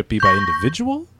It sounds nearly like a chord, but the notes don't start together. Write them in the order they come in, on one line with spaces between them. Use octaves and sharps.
G6 C#6 A#6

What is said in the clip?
it be by individual?